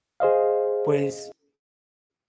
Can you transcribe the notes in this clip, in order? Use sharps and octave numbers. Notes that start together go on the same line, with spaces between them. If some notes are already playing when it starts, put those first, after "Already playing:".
G#4 C5 D#5 F5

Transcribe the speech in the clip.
pues